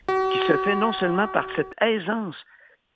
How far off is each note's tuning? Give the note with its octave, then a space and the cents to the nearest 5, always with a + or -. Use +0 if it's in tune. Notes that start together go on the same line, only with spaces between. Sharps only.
F#4 +40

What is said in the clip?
qui se fait non seulement par cette aisance